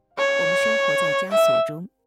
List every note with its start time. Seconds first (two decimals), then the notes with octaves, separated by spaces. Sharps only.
0.18 C#5
1.32 E5